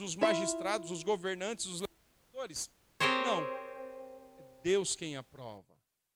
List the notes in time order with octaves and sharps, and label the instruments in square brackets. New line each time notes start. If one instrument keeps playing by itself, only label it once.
[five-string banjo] E4 F4 E5
[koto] C4 G4 G#4 A#4 C5 C#5